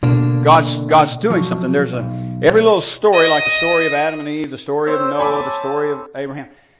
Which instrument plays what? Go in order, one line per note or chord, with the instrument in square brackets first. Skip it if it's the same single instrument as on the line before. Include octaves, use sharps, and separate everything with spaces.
[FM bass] B2 [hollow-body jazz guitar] D3 A#3 D4
[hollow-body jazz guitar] F3 F#3
B1
[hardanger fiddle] D#5
[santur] C4 C#5 E5 [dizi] C5
[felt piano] G#5 B5 D6 [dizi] A5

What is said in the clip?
God's, God's doing something. There's a, every little story, like the story of Adam and Eve, the story of Noah, the story of Abraham.